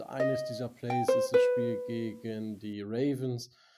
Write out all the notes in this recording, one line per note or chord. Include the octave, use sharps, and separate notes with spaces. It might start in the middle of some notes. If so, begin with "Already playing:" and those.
D#5
G5
C5
B4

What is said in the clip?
Eines dieser Plays ist das Spiel gegen die Ravens.